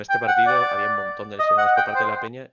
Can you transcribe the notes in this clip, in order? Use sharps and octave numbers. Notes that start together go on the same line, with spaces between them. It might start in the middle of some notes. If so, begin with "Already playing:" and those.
G5
F#5
D5
D#5
F#5
G5
C5